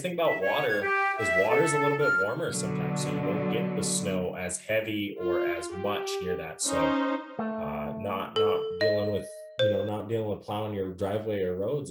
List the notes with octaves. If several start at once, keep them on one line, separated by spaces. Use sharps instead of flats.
E5
C#5
G#6
G4
E5
A4
F6
B2 D3 F#3
F4
G4
C#4 D#4 C5
A3
A4
D#5
C5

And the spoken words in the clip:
thing about water is water is a little bit warmer sometimes. So you won't get the snow as heavy or as much near that. So, uh, not, not dealing with, you know, not dealing with plowing your driveway or roads